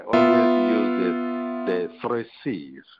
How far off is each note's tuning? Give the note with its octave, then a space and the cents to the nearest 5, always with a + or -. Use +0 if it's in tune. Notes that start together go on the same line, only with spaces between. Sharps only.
B3 +0 F4 +0 E5 +0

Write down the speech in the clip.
always use the the three C's